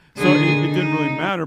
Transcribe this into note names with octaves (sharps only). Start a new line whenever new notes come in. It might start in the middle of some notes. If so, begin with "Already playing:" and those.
D3 D#3 G#4
D#4